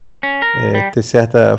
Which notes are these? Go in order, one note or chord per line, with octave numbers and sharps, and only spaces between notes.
C#4
A#4
G3